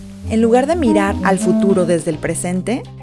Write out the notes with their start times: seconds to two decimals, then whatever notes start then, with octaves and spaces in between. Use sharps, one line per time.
0.22 F2
0.39 G3
0.72 E2
0.87 D#4
1.07 E2
1.20 F#3
1.38 A3
1.76 A3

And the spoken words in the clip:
en lugar de mirar al futuro desde el presente,